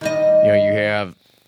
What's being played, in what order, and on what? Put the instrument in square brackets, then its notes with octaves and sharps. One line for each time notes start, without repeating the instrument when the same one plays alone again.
[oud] D#3 G3 D#5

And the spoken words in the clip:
you know, you have